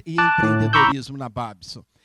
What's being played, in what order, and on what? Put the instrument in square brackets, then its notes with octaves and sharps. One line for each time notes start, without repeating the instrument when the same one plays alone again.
[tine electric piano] A5 D6 F#6
A2
A#5 B5 C#6 D6 E6 G6